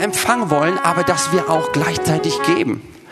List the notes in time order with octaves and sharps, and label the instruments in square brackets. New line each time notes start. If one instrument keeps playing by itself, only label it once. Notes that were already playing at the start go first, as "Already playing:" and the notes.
Already playing: [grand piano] F#4
[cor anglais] E4
C#4
[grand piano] G#4
B4
G#4
F#4
G#4
[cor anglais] B3
C#4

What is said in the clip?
empfangen wollen, aber dass wir auch gleichzeitig geben.